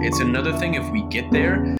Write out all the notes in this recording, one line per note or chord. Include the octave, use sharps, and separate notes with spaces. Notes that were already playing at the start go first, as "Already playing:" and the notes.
Already playing: E2 D3 F3 A5
C#6
E5
E1 E2 C#3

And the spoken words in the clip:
It's another thing if we get there,